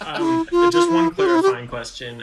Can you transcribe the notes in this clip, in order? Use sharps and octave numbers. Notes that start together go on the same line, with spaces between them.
F4
E4
F4
F4
F4
E4
G4
F4
E4
G4